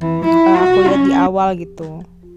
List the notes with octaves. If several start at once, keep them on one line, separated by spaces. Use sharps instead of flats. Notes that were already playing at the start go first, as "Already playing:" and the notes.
Already playing: E3
E4
F#4
C#4